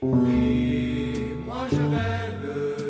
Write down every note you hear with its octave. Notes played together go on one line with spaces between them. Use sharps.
C3
B2
D3